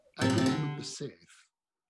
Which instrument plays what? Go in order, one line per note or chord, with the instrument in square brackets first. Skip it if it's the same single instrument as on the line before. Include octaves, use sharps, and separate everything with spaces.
[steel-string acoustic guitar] C3
A2
C3
D3